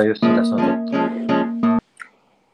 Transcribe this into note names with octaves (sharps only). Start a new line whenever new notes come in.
F3 G#3 A#3 C#4
F3 G#3 C#4
F3 G#3 C#4
F3 G#3 C#4
A2 A#3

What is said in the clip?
just sitä se on totta.